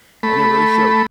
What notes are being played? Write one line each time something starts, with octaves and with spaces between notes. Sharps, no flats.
A3 B5